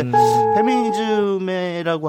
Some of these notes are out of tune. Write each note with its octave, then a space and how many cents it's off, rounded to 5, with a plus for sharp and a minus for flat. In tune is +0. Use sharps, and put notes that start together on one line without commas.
A4 +0 G#5 +0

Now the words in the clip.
음. 페미니즘이라고